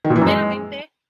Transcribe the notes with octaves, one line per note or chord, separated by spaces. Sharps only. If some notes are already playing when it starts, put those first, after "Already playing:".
D#3
A#2
E3
F#2
G#3